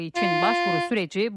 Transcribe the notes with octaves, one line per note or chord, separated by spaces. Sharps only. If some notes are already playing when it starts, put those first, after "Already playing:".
F4